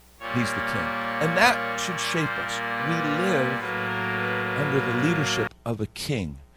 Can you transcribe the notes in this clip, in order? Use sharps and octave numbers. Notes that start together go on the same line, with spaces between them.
A#2 G3 A#3 C#5
C#5
C5
A#4
B4
A2 F#3 A#3 B4
A#4
B4
B4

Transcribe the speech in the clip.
He's the King. And that should shape us. We live under the leadership of a king,